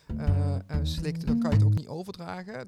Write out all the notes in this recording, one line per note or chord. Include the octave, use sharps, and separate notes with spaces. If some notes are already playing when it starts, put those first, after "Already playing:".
D2
F#2
D#2
E3
A#3
G#2